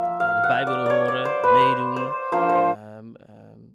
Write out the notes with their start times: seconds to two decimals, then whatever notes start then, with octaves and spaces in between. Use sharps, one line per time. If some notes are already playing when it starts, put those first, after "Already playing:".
Already playing: F3 A#3 E5
0.20 F5
0.44 F#5
0.67 D5
0.86 C#5 D5
1.08 D5
1.25 C5
1.44 B4
1.61 C5
1.96 C5
2.32 F3 A#3 D4 F4 C5
2.49 C5